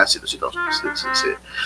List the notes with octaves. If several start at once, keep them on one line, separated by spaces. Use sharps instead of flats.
F4
D#4
D4
C4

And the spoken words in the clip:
ainsi de suite. C'est